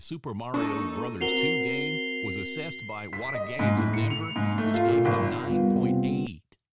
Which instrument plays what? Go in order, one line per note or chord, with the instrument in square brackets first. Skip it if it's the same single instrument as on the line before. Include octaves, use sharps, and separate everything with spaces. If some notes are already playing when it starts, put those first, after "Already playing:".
[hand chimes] A#3 C#6 [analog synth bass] D4 [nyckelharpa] D#4 A4
[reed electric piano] C4 F#4 A#4 [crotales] C7 F7 G7
[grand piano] B6
D#5
G#2
A2
C#7
F7
G#2
A3
F4
A#2
G#1
[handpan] G3 A#3 B3 F4
C3 C4